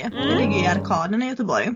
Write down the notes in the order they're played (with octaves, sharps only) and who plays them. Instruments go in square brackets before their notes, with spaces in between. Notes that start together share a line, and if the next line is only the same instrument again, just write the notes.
[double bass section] G2 G3 [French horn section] D#3 G#3 C#4